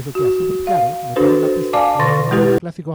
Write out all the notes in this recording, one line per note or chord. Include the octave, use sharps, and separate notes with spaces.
F#4
F5
D4 F#4 A4 B4 C5
D5 F5 G#5 A5 D6
B2 D3 C6 C#6 A6 A#6
G#3 E4 G4 B4